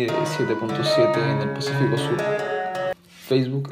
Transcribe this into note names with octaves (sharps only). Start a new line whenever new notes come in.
D#3
B4
D3
D#4
C#3
C#3
D3
G#3
F#3
F#3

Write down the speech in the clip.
de 7.7 en el Pacífico Sur. Facebook